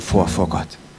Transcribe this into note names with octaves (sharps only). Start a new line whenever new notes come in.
D#2 F3 F#3 A#3